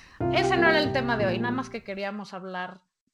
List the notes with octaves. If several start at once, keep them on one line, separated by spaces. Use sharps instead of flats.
C2 F4
F4
G4
C3 G3 A#3 F4
G4
C2
A#2 F3 G#3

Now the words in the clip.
Ese no era el tema de hoy, nada más que queríamos hablar,